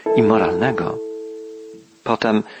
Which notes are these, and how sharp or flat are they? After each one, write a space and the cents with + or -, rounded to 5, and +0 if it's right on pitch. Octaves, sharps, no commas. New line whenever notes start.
E4 -10 A4 +0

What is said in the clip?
i moralnego. Potem